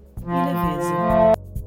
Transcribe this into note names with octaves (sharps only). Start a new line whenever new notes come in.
F3
F3
F3
A3